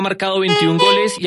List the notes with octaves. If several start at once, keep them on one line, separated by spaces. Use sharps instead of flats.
G#4
B4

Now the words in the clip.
marcado 21 goles y